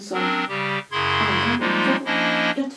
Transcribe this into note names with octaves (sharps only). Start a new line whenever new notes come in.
F#3 C4 D4 A#4
C#3 G3 G4
F#2 C#3 E4 G#4 C6 G#6
F3 G3 G#3 A#3 D#4 F4
F3 A#3 C#4 D4 E4 D#5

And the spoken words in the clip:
som andra år? Jag, jag